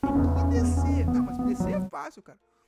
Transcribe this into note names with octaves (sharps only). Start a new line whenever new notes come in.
C#4
E1 E2 C#3 B3
C#4
B3
C#4
B3
B3
F#3